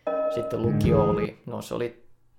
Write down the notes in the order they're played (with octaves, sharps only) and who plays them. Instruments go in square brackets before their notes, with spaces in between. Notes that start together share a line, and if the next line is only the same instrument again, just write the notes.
[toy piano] C#4 A#4 D#5
[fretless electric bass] G#2 D3
[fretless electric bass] E3 [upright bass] F3 [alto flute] G#4